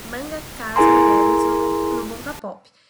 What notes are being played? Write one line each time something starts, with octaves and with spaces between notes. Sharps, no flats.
E4 G#4 A#4 G#5 A#5 C6